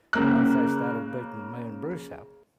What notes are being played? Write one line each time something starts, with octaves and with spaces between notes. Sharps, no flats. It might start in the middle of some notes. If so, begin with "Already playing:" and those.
C#3 A#3 F#6